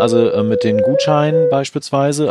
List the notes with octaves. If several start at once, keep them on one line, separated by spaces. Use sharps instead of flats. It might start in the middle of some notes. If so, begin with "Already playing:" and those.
Already playing: B4
C5
C#5
B4